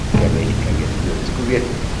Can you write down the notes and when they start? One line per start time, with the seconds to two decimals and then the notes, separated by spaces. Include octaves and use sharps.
0.14 D2 A2 C#3 G#3